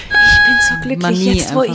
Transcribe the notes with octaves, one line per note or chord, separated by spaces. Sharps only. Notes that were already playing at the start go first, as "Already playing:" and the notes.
G#5